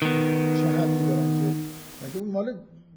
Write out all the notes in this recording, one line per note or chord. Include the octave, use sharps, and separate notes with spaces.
D#3 B3